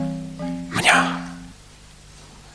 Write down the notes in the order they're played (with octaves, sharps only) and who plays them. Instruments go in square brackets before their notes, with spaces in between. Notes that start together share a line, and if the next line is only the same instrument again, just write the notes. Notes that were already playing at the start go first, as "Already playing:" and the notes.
Already playing: [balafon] E3 G3 C4
F3 C4
F3 C4